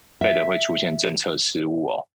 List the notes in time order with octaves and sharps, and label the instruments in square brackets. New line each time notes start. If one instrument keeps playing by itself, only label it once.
[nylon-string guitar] E5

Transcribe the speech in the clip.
Fed 会出现政策失误哦。